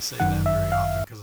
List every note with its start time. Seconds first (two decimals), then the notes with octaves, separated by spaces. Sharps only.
0.20 G1 F#2 D#3 F#5
0.46 E5
0.72 F5